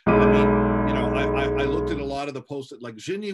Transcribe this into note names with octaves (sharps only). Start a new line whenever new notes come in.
B1 G#3 E4 D6 D#7